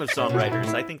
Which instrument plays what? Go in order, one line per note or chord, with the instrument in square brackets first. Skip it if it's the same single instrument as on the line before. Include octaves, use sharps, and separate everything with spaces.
[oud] A2 [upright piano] C#4
[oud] B2
[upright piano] F#4
[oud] A2
[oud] B2 [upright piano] E4
[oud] A2
[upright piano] E4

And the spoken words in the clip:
of songwriters. I think